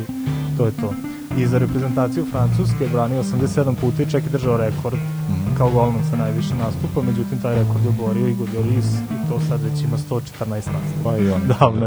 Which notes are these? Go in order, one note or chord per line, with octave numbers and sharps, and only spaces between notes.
C4
D2 D3
A#3
C4
D4
F1 F2 C3 D4
C4
D4
C4
C4
A#1 A2 D#3
D#3
D3
D#3
G3
G1 G2 D3 F3
D#3
D#3
G1 F2 D3
D#3
C2 C3 F3
D3
D3
D#3
A#3
A3
G3
G1 F2 C3 F3
G3
A1 A2 A3
G3
A1 A2 A3
A#3
A#3
A3
D#3
D#3
D3
D2 D3
G1 G2 D3 D#3
G3
G3